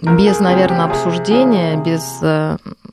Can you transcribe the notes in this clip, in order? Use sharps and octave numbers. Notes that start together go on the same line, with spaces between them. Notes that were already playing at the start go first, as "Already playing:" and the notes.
C#2 A#4
G#4
C#3 F3 C4 G#4
G4
C3 G#4
E3 A#3 C#4 G#4
C3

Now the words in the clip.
без, наверное, обсуждения, без э,